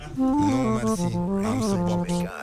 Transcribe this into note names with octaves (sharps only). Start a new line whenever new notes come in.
C4
D4
C4
A3
A3
F3
F3
G3
A3
C4
A3
G3
F3
F3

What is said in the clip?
Nu, mersi, am sub ochi. Make